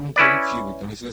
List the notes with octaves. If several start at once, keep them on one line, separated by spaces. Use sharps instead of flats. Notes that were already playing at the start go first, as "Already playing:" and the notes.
C#4 E4 B4 D5